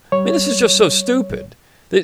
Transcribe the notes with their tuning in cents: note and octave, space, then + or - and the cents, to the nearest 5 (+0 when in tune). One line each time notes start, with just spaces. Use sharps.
G3 -35 C#5 +0